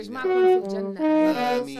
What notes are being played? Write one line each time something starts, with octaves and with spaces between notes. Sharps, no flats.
F#4
G3
D#4
B3